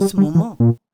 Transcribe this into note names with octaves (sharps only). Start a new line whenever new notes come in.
G3
G3
E3
A#2